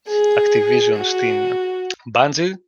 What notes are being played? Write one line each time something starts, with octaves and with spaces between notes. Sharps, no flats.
G#4
F#4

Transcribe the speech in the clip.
Activision στην Bungie,